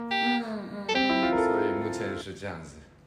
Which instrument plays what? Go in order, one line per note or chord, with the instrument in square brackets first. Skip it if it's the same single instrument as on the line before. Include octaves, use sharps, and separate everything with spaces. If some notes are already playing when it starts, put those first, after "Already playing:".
Already playing: [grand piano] A#3
[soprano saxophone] G4
A4
[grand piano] C4 [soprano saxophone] G4
[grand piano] E4
F4
A#4
A4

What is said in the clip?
嗯嗯嗯。所以目前是这样子。